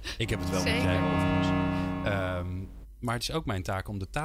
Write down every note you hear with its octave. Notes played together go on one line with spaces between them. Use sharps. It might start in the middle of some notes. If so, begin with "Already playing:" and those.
F#2 D#3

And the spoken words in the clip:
Ik heb het wel Zeker. met jij overigens. Um, maar het is ook mijn taak om de